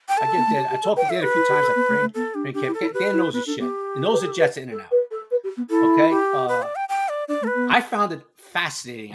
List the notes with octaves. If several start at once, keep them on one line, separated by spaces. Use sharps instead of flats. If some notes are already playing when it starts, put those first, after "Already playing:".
G5
A4 A5
A4
B3
A3
G4
G4
A4
B4 G5
A4 E5
G4 B4
E4
G4
A4
B3
A3
A3
B3 A4
D4 G4
D4 G4
E4
A4
E4
G4 B4
E4
B3 B4
D4 A4
B3 G4
B4
A4
B4
A4
B4
A4
B4
G4
B3
E4 A4
G4
B4
D5
G5
G5
D5
D4 D5
A3
A4
B4
B3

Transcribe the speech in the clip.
I give Dan. I talked to Dan a few times. I prayed and kept. Dan knows his shit. He knows the Jets in and out. Okay. Uh, I found it fascinating.